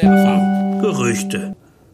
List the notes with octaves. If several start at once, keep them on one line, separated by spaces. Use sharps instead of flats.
G3 F#5